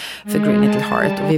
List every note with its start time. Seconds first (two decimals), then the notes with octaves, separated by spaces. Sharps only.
0.23 G#3
0.63 A5
0.96 G3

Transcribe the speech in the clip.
för Green Little Heart. Och vi